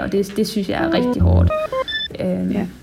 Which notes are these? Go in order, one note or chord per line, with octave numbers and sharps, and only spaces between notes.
E4
B3
F2
D#5
C5
A6